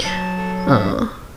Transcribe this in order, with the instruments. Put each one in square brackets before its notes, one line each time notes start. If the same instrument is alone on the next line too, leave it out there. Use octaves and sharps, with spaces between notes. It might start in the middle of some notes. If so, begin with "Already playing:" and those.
[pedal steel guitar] F#3 [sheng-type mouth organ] A5
[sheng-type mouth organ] A4
E5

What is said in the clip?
嗯，